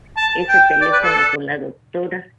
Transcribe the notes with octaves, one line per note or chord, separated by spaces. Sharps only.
A5
G5
D5
B4
A4